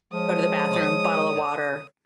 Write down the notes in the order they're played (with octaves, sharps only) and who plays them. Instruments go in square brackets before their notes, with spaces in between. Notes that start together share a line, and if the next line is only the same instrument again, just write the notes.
[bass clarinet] F3 [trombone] G#3 [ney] C#5 [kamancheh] D#6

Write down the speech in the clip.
Go to the bathroom, bottle of water.